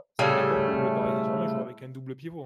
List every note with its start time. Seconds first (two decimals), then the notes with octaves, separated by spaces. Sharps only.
0.19 A2 C#3 G3 A3